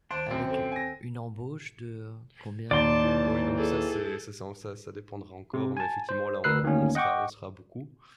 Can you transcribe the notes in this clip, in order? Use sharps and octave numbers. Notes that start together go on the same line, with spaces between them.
D2 D#3 D4 C5
F#2 C4
A4 C5
G#5 A#6
D#2 D5 A5 C6
E3
G#4 A4
C3
G#5 A5
C5
D2 A#4 B4 E6 F#6 C7
D2 D#3 A#3 C#4
D#5 F#5 G5 C#6 D6